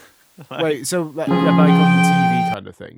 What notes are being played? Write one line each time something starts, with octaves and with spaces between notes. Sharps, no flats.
C#3 F3 G#4
G5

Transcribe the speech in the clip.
Like- Wait, so like, like on TV kind of thing?